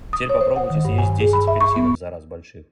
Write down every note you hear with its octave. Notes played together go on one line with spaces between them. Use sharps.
D#6
C#5
C5
F#5
D#3
G2
G#5
G#4
B5
E5
C#6
B3